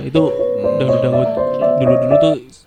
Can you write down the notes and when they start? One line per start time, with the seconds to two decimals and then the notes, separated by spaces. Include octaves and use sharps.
0.15 B4 C#5
0.39 B4 C#5
0.64 C5 D5
0.88 C#5 D#5
1.12 D5 E5
1.37 C5 D5
1.61 D5 E5
1.86 C#5 D#5
2.10 D5 E5